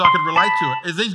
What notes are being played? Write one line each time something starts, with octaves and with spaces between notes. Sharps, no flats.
C6
A5 B5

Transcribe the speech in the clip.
I could relate to it, is these